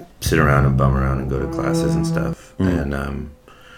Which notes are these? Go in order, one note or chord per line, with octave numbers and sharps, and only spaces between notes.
C2
E3